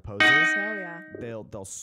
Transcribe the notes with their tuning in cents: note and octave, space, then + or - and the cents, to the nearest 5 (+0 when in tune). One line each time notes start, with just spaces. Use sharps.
D#4 +0 F#5 +10